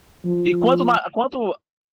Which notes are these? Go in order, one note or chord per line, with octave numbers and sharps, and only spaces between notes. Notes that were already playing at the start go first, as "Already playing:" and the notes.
F3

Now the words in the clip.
E quanto, quanto